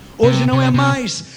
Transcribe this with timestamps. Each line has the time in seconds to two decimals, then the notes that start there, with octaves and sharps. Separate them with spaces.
0.23 C3
0.53 C3
0.74 C3